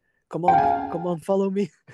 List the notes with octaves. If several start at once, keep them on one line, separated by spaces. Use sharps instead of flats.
G5
F5
G#5
F5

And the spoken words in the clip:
Come on, come on, follow me.